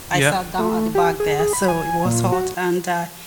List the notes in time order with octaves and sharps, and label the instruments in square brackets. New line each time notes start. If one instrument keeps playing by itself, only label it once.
[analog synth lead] A3
G4
G#4
G#4
B5
G#5
A#2
F#4